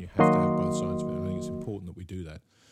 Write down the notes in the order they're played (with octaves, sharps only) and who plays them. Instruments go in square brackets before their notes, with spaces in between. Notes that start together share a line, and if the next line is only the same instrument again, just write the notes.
[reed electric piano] D#3 F#3 A#3 F#4 D#5 C6